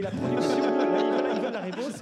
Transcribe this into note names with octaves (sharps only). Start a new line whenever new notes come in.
D4 F#4 G#4 A4 C#5 E5